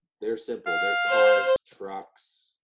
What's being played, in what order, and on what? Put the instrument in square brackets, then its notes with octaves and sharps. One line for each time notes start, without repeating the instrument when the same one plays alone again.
[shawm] F5
[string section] C5